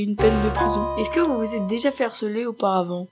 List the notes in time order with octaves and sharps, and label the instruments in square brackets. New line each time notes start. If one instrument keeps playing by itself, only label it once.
[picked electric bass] C#2 [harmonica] F3 A#3 F#4 [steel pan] G4 C#5
[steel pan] F4 F#5 G#5 [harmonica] D#5 [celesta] B5 C6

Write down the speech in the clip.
une peine de prison. Est-ce que vous vous êtes déjà fait harceler auparavant?